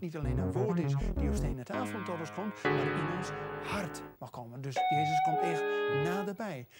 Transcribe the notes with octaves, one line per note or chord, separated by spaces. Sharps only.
B1
F#2
B2
F3
C#3
E1
C#2
F#1
G#2
G#1 D3 F#4 G#4 B6
F#5
G#3 D4 G#4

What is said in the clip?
niet alleen een woord is die op stenen tafel tot ons komt, maar in ons hart mag komen. Dus Jezus komt echt naderbij.